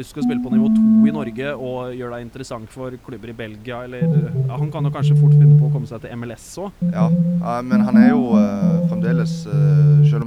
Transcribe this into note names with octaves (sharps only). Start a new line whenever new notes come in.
B3
A3
E3
D3
C3
D3
D3
D3
F3
E3
F3
G#3
A3
B3
G#3
F3
E3
F3
E3
D3